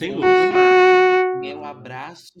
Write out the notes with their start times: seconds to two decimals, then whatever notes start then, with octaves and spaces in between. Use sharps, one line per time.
0.23 F#4
0.53 F#4